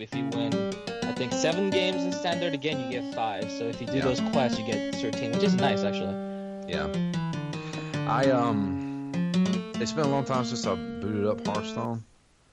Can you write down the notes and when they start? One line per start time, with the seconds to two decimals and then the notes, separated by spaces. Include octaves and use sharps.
0.12 C#3
0.32 C#3
0.52 G3
0.72 G#3
0.87 A#3
1.02 B3
1.16 B3
1.31 C4
1.52 D4
1.72 D4
1.92 C#4
2.12 D4
2.32 C#4
2.72 C4
2.92 C#4
3.12 D4
3.42 C#4
3.73 C4
3.87 D4
4.02 C#4
4.18 A3
4.33 A#3
4.53 C4
4.72 C#4
4.93 C#4
5.13 C#4
5.33 G3
5.45 F#3
5.58 G3
6.73 G3
6.94 F3
7.13 E3
7.33 D3
7.53 D#3
7.73 D#3
7.94 D3
8.23 C#3
9.14 F3
9.34 F#3
9.46 G#3
9.53 A3
9.74 A3
10.04 A#3
10.34 A#3
10.64 A#3
11.45 G#3
11.55 A3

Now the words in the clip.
If you win, I think seven games in standard, again you get five. So if you do Yeah. those quests, you get thirteen, which is nice actually. Yeah. I um it's been a long time since I booted up Hearthstone.